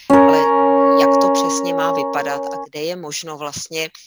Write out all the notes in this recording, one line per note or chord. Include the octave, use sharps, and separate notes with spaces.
C#4 A#4